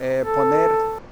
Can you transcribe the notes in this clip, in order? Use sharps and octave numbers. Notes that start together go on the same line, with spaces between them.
A4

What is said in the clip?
poner